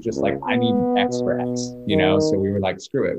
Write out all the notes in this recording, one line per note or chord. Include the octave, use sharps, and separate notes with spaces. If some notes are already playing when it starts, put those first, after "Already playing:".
C#2
B3
B2
D#3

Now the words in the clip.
just like, I need X for X, you know? So we were like, screw it.